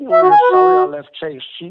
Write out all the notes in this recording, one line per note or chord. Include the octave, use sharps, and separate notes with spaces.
E5
F#4
G#5
B4
F#4